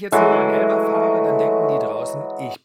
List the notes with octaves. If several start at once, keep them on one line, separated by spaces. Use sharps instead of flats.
E3 F#3 G#3 A3